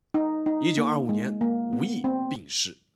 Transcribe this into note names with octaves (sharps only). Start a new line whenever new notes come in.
D#4
D#4
A#3
G#3
A#3
B3
C4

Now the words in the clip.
一九二五年，吴毅病逝，